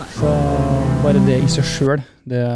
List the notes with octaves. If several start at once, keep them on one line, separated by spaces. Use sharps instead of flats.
D2 C3 E3
D3
E3
G3
E3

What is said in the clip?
Så bare det i seg sjøl, det